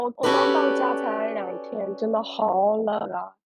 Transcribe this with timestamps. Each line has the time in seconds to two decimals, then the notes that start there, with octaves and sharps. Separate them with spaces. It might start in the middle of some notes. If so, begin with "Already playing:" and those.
0.23 C#4 F#4 G4 A4 B4 D5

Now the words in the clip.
我我刚到家才两天，真的好冷啊！